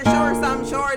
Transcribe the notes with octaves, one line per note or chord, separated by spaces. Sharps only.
D3 A#3 F4 A#4 D#5 G#5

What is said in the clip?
to show her something, show her